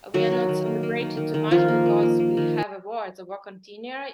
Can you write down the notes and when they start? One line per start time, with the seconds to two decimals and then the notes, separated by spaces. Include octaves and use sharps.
0.14 D#3 F#3 F#4
0.32 D#3
0.49 D#3
0.66 A#3
0.83 A#3
1.00 D#3
1.17 D#3
1.34 D#3
1.51 D#3 F3 F4
1.68 A#3
1.86 D#3
2.03 A#3
2.20 A#3
2.37 D#3